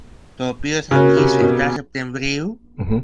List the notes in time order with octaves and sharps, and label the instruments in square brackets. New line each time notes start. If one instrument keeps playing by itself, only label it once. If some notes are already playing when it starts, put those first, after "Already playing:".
[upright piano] C#3 [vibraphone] C#4 F#4 A#4 C#5
[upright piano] C3
B2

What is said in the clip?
το οποίο θα βγει σε 7 σεπτεμβριου